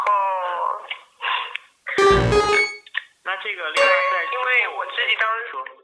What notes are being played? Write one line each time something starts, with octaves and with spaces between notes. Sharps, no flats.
G4
A#1
G#4
C#7
C#5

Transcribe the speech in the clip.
后，那这个另外在，因为我自己当时，说，